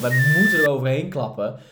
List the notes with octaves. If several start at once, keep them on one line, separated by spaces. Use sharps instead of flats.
A#6
A6